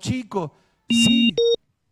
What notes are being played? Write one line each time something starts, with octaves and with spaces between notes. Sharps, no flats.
A#3
A#4